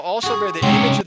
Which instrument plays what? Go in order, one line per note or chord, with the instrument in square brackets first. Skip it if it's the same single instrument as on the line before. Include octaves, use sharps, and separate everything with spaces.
[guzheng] F#4 G#4
[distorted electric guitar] C3 C#4 [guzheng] F#3 C4 D#4 [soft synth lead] G#3